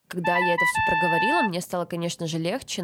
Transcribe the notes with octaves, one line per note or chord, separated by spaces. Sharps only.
A5
B5
A5
B5
A5